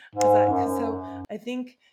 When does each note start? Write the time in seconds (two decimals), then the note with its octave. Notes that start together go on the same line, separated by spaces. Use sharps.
0.15 G#2
0.49 F#2